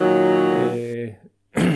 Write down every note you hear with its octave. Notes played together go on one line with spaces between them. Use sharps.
A#2 D#3 F#3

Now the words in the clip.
øh,